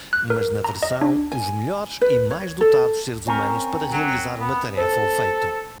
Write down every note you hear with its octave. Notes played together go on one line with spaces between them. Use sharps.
F#6
A#4
A#5
D#5
D4
G#5
B4
C#5
A4
C4 C#4 A#4
F#3
B3
A4 C5